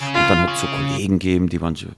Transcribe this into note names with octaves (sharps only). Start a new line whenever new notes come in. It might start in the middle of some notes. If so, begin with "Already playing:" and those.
Already playing: C#3
F4
C#3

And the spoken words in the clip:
Und dann hat es so Kollegen gegeben, die waren